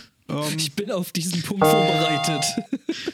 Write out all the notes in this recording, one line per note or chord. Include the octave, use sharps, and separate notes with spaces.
D#3 F5